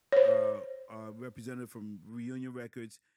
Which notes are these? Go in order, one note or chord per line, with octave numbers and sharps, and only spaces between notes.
C5 C#5